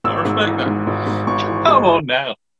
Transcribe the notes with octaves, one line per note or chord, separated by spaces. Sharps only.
G#1 E6
G#2
E3
G#2
G#1
G#2
G#1 C#6
E3
G#3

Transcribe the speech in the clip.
But I respect that. Come on now.